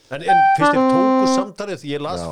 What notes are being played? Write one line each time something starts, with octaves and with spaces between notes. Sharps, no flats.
G5
D4
C4